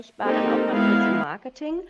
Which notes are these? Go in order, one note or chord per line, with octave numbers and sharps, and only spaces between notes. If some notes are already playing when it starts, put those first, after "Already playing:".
A#3 C4 D#4 G4 A4
G#3 B3 E4 F5